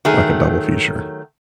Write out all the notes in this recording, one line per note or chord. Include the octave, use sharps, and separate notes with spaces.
D#3 F#3 A3 G#4